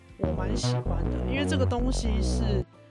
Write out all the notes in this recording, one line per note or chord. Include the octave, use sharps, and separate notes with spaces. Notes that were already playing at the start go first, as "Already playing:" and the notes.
D#2
G#1
G#1
B2
F1
B1
F#2
F#1
B1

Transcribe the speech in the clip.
我蛮喜欢的，因为这个东西是